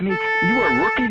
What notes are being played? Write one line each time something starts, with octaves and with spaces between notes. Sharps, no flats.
A4